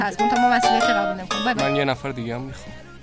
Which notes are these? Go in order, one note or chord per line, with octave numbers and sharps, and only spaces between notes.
G#4
F#5
F#4 D5 G5 A5
D#4 D#5 F5
A4 C#5 D5 D#6
D#5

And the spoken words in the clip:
هست. منتها ما مسئولیت قبول نمی‌کنیم. من یه نفر دیگه هم می‌خوام.